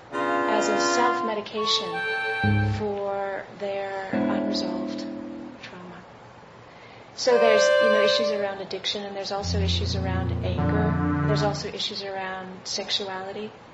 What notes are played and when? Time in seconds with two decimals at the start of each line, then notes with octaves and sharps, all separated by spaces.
0.13 C#3 B3 D4 F4
1.57 A4 C#5 A5 C#6
1.92 G5
2.43 C#2 G#2
4.13 G#3 B3 D4 E4 C5 C#5
7.31 C5 D5
9.38 F2 A#2
10.57 D3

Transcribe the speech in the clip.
as a self medication for their unresolved trauma. So there's, you know, issues around addiction and there's also issues around anger. There's also issues around sexuality.